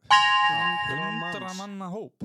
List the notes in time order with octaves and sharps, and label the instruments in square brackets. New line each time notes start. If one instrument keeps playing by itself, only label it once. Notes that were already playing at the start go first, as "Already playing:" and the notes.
[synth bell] G#5 C6 G#6 A#6 F7